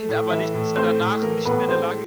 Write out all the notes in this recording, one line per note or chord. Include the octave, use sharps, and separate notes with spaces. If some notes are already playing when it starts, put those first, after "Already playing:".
Already playing: A3
A2
E3 E4 E5
A2
A3 C4 C5
A2
E3 A#3 A#4
A2 B3 B4
G#3 C4 C5